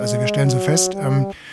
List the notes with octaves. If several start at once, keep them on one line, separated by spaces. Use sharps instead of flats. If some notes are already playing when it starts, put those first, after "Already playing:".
Already playing: G#3
F#3
G3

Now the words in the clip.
Also wir stellen so fest, ähm,